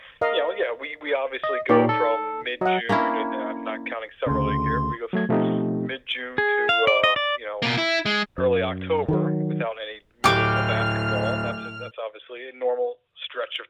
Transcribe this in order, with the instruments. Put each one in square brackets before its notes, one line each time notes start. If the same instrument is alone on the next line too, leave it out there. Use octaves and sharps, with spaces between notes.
[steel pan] A#4 D#5 F5
[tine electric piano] D#5
[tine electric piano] A#2 G4 [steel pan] D#4 C#5 D5
[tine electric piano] A4
[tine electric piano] F#3 [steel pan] D#5 F#5
[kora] A#3 C#4 D4 E4
[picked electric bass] D2 C#3 [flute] C6
[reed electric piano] F#3 A3 G#6
B2 F3 A3 C4 D#4 G4
[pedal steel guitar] G#4
F5
D5
D#5
D5
[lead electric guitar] B2 A#3
E4
G#3
[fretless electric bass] F#2
D#3 F3 F#3
[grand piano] D1 [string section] A2 F6 [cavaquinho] G4 D6